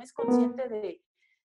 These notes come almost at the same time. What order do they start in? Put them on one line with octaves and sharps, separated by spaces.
A#4 A#3 B3